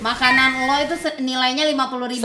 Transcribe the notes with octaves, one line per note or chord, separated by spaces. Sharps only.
D7
A#6
C7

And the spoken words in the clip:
Makanan lo itu nilainya lima puluh ribu.